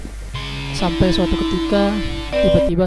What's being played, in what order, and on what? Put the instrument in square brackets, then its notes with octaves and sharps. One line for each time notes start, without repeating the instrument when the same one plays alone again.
[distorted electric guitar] C#3 C6
[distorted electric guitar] D3 [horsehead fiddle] E4
[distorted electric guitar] C4 [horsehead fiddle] B4 [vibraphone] D5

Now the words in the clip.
Sampai suatu ketika, tiba-tiba